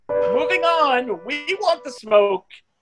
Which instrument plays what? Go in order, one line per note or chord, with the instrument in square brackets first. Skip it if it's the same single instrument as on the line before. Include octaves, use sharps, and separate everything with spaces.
[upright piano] B4 D5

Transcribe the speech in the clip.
moving on. We want the smoke